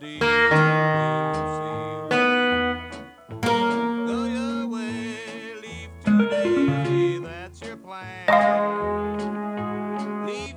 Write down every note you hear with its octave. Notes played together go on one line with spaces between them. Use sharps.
A#3
D#3
B3
A#3 A#4
G#3
A#4
D5
F4
C#4
C#3
F4
G#3 D#5 F5